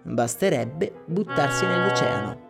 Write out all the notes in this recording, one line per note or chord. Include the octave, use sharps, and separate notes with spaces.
B2 C#4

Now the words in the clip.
Basterebbe buttarsi nell'oceano.